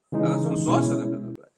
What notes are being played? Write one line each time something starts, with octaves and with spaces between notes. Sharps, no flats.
C#3 E3 G#3 D#4
B2 G#3 C#4 E4